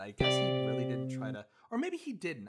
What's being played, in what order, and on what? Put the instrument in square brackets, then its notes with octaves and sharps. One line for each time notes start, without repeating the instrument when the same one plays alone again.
[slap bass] C3 [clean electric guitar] G4 D5